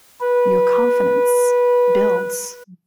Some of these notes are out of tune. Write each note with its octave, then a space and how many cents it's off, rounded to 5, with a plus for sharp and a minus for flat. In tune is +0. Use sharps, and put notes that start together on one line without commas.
B4 -15